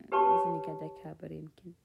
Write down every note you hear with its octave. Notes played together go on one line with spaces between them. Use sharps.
G4 B4 C#5 A5 C#6